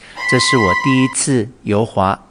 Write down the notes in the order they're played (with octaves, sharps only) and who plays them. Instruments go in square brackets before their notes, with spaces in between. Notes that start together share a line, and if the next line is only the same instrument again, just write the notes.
[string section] B5 C6 B6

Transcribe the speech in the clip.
这是我第一次游划。